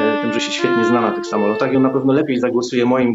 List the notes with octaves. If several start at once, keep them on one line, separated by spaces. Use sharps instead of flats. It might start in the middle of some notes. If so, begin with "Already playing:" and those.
Already playing: D4
F4
A4